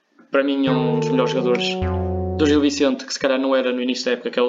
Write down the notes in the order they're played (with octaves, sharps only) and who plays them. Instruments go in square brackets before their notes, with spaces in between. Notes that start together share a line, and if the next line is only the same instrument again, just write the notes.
[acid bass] D#3 [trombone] A4
[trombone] F#3
[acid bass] F2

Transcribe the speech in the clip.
para mim é um dos melhores jogadores do Gil Vicente, que se calhar não era no início da época, que é o